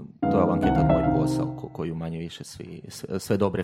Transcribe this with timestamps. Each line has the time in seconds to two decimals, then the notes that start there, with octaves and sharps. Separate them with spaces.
0.22 F#2 D#3 G#3 B3 F5
0.62 C2 C3 D#3 F#5
0.76 F5
0.90 E5
1.03 C3 D#3 F5